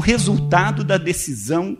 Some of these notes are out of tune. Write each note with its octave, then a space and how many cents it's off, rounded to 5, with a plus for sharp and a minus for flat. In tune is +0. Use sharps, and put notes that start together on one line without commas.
D3 -20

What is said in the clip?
resultado da decisão